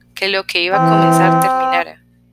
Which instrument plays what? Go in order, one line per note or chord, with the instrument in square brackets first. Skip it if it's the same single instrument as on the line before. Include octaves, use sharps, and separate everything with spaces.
[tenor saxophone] E3 [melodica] C4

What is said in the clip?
que lo que iba a comenzar terminara,